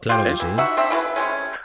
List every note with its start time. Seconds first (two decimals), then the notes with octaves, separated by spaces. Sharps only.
0.09 F4 G4
0.40 E3
0.58 D#4 F#4 E5 F#5
0.77 C4 D4 E5
0.90 C#3 E4 F4 B4
1.16 C3 G#3 A3 C#4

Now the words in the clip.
Claro ¿eh? que sí.